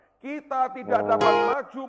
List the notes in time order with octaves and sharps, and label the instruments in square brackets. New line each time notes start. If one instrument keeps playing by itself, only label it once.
[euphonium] G#2
[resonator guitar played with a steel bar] F4 [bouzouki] G#4 [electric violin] A#4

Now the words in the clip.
kita tidak dapat maju